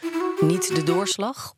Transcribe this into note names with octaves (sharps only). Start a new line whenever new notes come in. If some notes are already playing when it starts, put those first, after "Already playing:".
E4
E4
F#4
G4
F#4
F#4
F#4